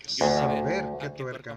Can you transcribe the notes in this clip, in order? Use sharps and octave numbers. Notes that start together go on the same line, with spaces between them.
D2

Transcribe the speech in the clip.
yo saber, qué tuerca.